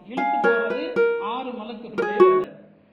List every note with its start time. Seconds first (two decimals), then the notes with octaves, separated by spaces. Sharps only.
0.17 F5 G#5
0.44 A#4 C#5
0.70 B4
0.96 A#4
1.98 A#4
2.02 G#4
2.20 F#4